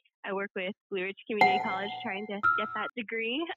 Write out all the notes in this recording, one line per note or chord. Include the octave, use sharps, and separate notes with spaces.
F#5
E6 F6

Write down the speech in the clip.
I work with Blue Ridge Community College trying to get that degree.